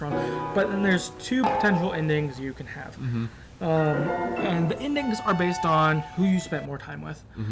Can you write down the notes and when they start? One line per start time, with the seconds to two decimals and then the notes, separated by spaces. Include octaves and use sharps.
0.10 B2 D#3 B3 C#4
1.44 G#3 G#4 C5 G5 A5
3.75 E2 F6 A#6
3.93 F3 F#3 B3 C4 D4
4.07 F4 B4 F5 A5
4.21 G3 A#3 F4
4.36 G#2 D#3 G#3 E5 E6 E7
4.94 F#5 A5
6.22 E5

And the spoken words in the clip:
wrong. But then there's two potential endings you can have. Um, and the endings are based on who you spent more time with.